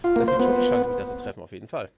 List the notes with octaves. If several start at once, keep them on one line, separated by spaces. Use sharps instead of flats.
F4
A#3
C5
B3